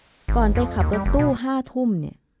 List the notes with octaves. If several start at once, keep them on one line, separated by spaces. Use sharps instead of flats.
G#1
F2
D#2
G3
F#1
B2